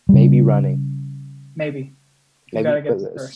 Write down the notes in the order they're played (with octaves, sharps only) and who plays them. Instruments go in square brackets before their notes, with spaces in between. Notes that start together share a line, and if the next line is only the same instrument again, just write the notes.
[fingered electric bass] C#3 G3